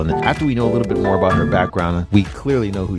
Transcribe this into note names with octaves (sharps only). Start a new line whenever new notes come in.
D#1 G4 F#5 A5
B6 D7
G3 G#4 B4 D5
C4 F4 G4 A4
A4 E5 F#5 B5 A6
F1 D2 A#2 D6 G#6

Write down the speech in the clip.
And after we know a little bit more about her background, we clearly know who